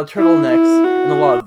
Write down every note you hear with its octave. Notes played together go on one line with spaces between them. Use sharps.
E4
E4
F#4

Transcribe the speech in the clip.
of turtlenecks, and a lot of